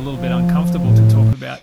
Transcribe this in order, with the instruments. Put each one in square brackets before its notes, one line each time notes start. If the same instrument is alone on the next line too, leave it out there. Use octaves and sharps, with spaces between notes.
[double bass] F3
A2